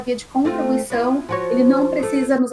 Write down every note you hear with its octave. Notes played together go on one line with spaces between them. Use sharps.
A3 C4 F4
B3 E4 F4
F3 F#4 C#5
A3